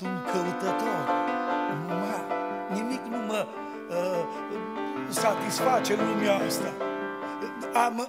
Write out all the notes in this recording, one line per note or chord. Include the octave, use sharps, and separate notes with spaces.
B3
D4 F4 A4 C5
B3
D4 F4 A4 C5
B3
D4 F4 A4 C5
B3
D4 F4 A4 C5
G3
D4 F4 B4 E5
G3
D4 F4 B4 E5
G3
D4 F4 B4 E5
G3
D4 F4 B4 E5
A3
D4 G4
A3
D4 G4
A3
D4 G4
A3
D4 G4
C3
E3 A3 C4 E4
C3
E3 A3 C4 E4
C3
E3 A3 C4 E4
C3
E3 A3 C4 E4
G3
D4 G4 C5 E5
G3
D4 G4 C5 E5
G3
D4 G4 C5 E5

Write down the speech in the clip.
un căutător, muma, nimic nu mă uh, satisface în lumea asta. Am,